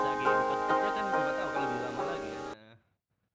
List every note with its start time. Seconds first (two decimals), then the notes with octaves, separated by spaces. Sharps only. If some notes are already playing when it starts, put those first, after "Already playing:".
Already playing: G#3 C4 D#4 G#4 C5
0.25 G#3 C4 D#4 A#4
0.68 C4 D#4 A#4 D#5
1.12 C4 D#4 A#4 D#5
1.55 G3 C#4 G#4 C#5
1.99 G3 C#4 G#4 C#5